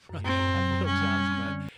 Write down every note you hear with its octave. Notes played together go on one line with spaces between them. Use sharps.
F#2
F#2 C4
F#2
F#3
F#2
G3 C#4
G3
G3
C4
D3